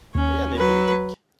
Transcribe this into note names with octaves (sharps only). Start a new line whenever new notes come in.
D#2 C#4
F#3 B4